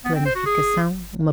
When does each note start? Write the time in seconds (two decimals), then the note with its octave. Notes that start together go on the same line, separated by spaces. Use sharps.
0.04 B3
0.15 C4
0.25 C5
0.35 F#4
0.46 G#4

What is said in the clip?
planificação, uma